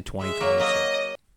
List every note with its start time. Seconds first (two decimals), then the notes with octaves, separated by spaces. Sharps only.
0.21 G#3 E5
0.40 F#3 A#3
0.60 F#3 A#3 D#5